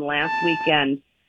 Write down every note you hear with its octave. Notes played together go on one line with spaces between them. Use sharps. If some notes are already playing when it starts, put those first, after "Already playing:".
A5